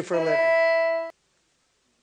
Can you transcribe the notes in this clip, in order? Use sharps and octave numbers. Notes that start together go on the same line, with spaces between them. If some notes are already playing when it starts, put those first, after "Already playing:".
E4